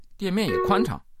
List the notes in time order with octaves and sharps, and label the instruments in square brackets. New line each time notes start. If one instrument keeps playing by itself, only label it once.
[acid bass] F#4 [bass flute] A#4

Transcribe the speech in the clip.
店面也宽敞，